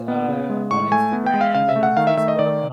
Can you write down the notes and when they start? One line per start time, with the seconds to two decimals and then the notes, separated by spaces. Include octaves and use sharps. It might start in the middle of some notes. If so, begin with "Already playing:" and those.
Already playing: A#2
0.08 B3
0.28 C#3
0.50 G#3
0.71 A2 C#6
0.92 A3 G#5
1.13 B3
1.26 G5
1.34 G#3
1.41 F5
1.55 C#3 F5
1.69 E5
1.76 A3
1.83 F#5
1.97 D#3 F5
2.07 E5
2.17 A3 E5
2.28 D#5
2.39 D#3 D5